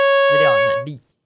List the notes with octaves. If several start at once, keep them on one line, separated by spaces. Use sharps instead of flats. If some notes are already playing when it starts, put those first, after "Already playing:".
Already playing: C#5